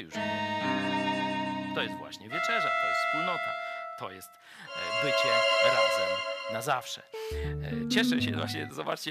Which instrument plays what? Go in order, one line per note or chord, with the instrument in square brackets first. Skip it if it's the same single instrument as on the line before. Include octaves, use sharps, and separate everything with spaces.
[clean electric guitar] G#2 A3 [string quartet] D#4 A#5
[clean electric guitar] G2 C3
[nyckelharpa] E5 F5
[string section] C#5 E5 C6 F6
[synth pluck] A4
D2
D3
A#3
B3
B3
G#2
F#5
B6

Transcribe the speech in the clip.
już w niebie. To jest właśnie wieczerza, to jest wspólnota, to jest e, bycie razem na zawsze. E, Cieszę się właśnie, zobaczcie,